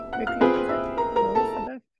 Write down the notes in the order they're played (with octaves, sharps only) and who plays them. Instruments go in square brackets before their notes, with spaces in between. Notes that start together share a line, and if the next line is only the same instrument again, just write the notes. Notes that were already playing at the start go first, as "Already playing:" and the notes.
Already playing: [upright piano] E5 E6
F#5 F#6
F5 F6
[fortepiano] C4 F4 G#4 B4
[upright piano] E5 E6
A#4 A#5
A#4 A#5
A4 A5